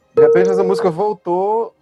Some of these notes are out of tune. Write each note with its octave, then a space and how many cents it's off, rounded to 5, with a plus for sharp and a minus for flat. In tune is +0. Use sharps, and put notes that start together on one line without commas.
A#4 -15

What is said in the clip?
De repente, essa música voltou